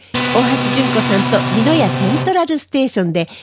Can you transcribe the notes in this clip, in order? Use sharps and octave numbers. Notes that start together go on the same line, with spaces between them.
C3 B3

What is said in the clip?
大橋純子さんと美濃屋セントラルステーションで